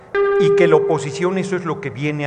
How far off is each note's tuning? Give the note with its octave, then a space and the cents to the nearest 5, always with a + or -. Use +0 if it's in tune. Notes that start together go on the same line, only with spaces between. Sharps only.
G4 +40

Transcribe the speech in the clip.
y que la oposición eso es lo que viene